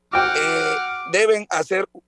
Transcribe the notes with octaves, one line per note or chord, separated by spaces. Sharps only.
F#4 F#5 G5 D6 F6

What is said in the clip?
eh, deben hacer